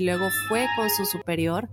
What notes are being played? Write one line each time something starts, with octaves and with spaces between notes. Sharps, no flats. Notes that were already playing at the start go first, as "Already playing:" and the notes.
E6 A6
G#5 A#5
G#4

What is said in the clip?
luego fue con su superior.